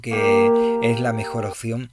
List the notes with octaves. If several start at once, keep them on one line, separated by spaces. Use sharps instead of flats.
A#3 G4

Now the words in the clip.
que es la mejor opción,